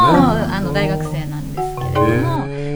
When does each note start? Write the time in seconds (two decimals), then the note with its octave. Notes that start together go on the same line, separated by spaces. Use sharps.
0.14 F2 C#3 E3 B3 F4
1.05 D3
1.57 F#4 F#5 G#5
1.77 F#2 C3
1.95 D#4 G#4 D5 G5 C6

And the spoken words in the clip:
もうあの大学生なんですけれども、あ